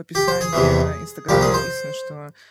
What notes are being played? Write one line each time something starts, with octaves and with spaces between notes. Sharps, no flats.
G4
C5
G#4
E2 C3 E3
C2 A#2 F3 G4
G#4
C5